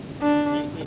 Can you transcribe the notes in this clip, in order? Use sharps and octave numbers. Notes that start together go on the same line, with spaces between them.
D4